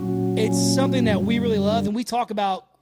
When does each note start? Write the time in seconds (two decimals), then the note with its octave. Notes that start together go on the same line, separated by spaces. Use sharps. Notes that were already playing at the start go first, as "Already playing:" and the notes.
Already playing: A#2 F#3 C#4 F#4
0.45 A#2 F#3 C#4
1.05 F#2 D3 G3
1.67 D3 G3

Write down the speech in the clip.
It's something that we really love, and we talk about